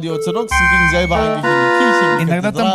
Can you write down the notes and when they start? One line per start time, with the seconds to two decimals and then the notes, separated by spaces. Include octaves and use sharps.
0.10 A4
0.51 C#2 G5 C6 C#7
1.14 A3 D#5 G5
1.43 A#3 F4 B4 A#5